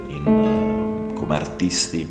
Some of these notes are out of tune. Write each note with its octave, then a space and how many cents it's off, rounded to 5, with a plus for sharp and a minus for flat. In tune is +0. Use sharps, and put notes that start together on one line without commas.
A3 -20 D#4 +10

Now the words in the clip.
in, uh, come artisti,